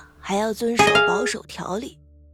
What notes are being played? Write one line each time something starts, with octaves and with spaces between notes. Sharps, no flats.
G#4
D#5
F5